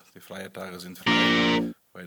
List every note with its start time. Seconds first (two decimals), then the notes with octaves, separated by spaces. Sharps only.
1.07 A#1 A#4 D5